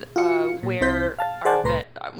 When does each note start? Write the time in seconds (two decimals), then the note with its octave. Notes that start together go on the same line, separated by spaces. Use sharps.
0.16 F4 F#4 C#7
0.63 A#2
0.81 C2 C3 E4 C5 G6 B6
1.19 F5 A5
1.45 G#4 C5 D5 F#5 G#5 A5
1.64 C2 A2 B4 A#5 C6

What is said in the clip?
uh, where our ve-